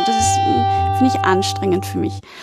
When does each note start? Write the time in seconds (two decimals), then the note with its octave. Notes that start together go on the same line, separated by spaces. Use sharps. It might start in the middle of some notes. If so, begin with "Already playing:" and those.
Already playing: G4
0.19 F2
0.24 G2
0.56 G2
0.78 F2
0.88 G2